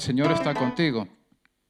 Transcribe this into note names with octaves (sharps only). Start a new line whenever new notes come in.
D3 E4
C4
A3 B3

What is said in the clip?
Señor está contigo.